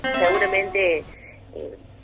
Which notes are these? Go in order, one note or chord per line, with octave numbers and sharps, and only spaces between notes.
C4
E5
F4
F#4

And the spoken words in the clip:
seguramente eh,